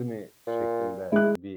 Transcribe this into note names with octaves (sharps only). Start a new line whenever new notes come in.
A#2
G#3 E4 F#6